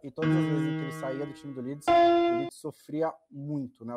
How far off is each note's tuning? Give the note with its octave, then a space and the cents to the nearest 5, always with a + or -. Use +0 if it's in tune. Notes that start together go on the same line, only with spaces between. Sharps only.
D#3 +25
F4 -35